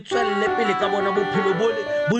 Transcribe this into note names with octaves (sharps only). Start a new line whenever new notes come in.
F#4 G4
C#4
D4 F#4
E4
D4 G4
C#4 F#4
D4 G4
C#4 A4
D4 B4
C#5
D5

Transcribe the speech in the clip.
tswelele pele ka bona bophelo bole bo